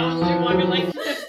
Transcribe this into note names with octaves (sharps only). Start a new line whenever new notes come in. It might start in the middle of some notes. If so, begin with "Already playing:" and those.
Already playing: E3
F3
F#3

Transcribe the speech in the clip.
I was literally walking like this.